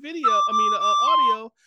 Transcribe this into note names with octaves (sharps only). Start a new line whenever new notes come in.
E6
D6
D6
D6
C6